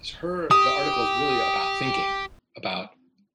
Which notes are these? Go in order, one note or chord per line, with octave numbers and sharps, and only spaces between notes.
G4 D#6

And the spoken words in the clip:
her. The article is really about thinking, about